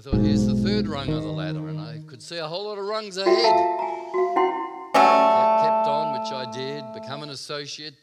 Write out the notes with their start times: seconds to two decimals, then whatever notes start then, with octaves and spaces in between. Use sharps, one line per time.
0.12 B1 G#2
1.08 D#3
3.26 F4 F#4 A4 E5 G5
3.44 A4 E5 F5 A5 A#5 E6
3.79 G#5 A#5
4.14 F#4 F5
4.36 C#4 E4 F#4 F#5 G5 C6
4.94 F#3 G3 A3 C#4